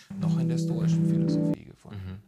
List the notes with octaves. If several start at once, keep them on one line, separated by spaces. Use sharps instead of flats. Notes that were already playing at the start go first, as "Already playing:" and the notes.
G3
E3
D3
E3
G3
A3
D4